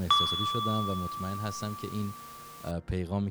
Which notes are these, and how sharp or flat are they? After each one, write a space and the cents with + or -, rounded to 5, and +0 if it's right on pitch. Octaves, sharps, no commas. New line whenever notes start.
D6 -15